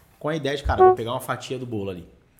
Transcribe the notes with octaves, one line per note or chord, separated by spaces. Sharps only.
F#4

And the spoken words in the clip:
com a ideia de, cara, vou pegar uma fatia do bolo ali.